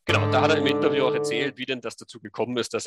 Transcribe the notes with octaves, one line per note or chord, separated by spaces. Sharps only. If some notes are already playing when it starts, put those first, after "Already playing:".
G#2 D3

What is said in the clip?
Genau, da hat er im Interview auch erzählt, wie denn das dazu gekommen ist, dass